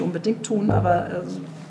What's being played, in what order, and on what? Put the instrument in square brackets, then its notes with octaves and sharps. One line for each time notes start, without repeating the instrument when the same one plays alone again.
[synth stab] G#1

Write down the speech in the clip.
unbedingt tun, aber äh,